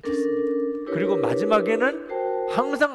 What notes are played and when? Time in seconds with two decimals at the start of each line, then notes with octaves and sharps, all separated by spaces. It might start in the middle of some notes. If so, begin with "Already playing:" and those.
0.04 C#4 D4 A4 A#4
0.87 D4 E4 G4 A#4 B4 C#5
2.09 F#4 A#4 C5 G5 A5